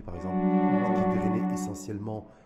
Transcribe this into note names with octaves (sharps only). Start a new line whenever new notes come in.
F#3 G3 D4 F#4